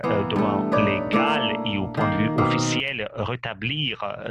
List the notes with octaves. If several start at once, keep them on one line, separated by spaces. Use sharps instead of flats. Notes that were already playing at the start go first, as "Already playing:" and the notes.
E3 A#3 B3
G2 A3
D#4 B4 C#5 D5
A3 A#3 D4 E4
D#3 A#3
B2 A#3 C4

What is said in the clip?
devant légal et au point de vue officiel, rétablir